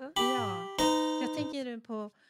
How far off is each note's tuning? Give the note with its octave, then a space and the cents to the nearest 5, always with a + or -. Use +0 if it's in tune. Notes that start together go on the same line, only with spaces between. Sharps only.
G4 +0 B5 +0
D#4 -5 C5 -45 A#5 +0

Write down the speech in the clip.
Ja, för jag tänker ju på,